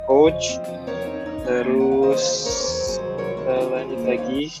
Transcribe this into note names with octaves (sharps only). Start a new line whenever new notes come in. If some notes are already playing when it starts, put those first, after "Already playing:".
Already playing: D#5
C#3
F3
C4
F3
C4 A#4 C#5
D#4
D#4
C#4
A#3
D#3 F#5
F5
D#3 C5 D#5
D#3 G#4 C5
C#4
A#4 C#5
C#4 G#4 C5
F#3
G#4 C5
D#3
D#3 A#4 C#5
D#3 F#4 A#4
F#4
C#4 F4 G#4
D#3 F4
G#4 C5
A#3
C5 D#5
D#4 C#5 F5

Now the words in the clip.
Coach. Terus kita lanjut lagi